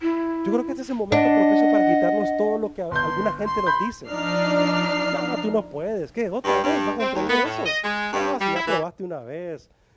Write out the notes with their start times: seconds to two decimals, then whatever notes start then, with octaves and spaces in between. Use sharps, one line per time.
0.02 E4
1.12 D4 D#5 F#5
2.91 G1 C6 G6
3.45 C6
3.66 B5 G6
4.09 F3 D4 D#4 D5 F6 C7
6.45 G2
6.63 G2
6.99 C4
7.14 D#2
7.28 B3
7.44 A2
7.65 D#5
7.83 G#3
8.12 G2
8.39 G3
8.56 E4
8.68 E3